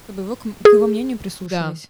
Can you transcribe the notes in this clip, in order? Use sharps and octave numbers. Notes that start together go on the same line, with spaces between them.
G#4